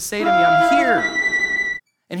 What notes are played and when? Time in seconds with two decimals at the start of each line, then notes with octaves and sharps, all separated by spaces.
0.20 E4 F5
1.00 B6